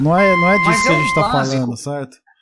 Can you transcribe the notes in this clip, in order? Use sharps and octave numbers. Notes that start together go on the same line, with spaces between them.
C6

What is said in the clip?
Não é, não é disso Mas que é a gente está falando, certo?